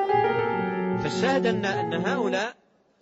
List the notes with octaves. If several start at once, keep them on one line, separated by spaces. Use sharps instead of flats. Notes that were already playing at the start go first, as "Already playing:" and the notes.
Already playing: G4
A#2 G#4
A#4
A#2
A4
F#3
F#3
A#2
F#3
F#3
A#2
A#2 G#4
F#3
B3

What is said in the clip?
فالشاهد أن, أن هؤلاء